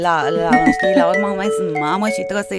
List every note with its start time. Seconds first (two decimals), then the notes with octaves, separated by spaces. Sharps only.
0.22 A4
0.53 F#5 A#6
0.66 B6
0.79 D5 A#6
1.14 A4 B6
1.45 A4
1.75 F#5 C7
2.07 C#5 C#7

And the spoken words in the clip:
La, la, știi, la urma mai sunt mamă și trebuie să